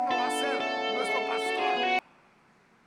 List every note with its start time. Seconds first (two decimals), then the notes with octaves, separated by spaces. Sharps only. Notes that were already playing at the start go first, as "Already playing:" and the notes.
Already playing: B3 D4
0.10 F4 A4
0.26 D4
0.43 C#4
0.60 A3 A4
0.76 A3
0.93 G#3
1.09 A3
1.21 C#4
1.46 F#4
1.59 F4 G#4
1.75 B3
1.83 F#4